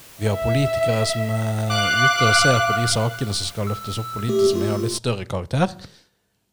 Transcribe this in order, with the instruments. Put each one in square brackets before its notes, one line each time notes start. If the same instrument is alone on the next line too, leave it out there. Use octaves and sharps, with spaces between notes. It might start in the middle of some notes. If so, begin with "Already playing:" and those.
[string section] E5
[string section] F5 [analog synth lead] D6 [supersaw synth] F#6
[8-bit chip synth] E6
A3 G4
F4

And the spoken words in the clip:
Vi har politikere som er ute og ser på de sakene som skal løftes opp politisk, som er av litt større karakter.